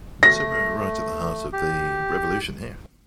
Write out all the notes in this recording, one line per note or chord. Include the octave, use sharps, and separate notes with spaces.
A3 A#6
G4